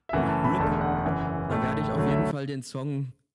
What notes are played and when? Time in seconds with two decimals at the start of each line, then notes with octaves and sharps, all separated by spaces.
0.09 E5
0.13 F#1 F#2 E3 A3 F#5
0.28 A5
0.44 B5
0.58 E1 E2 D3 A3 A5
0.81 F#5
1.05 F#1 F#2 E3
1.49 A1 A2 A3
1.96 D2 D3 F#3 A3
2.11 E5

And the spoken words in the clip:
Uh, RIP. Da werde ich auf jeden Fall den Song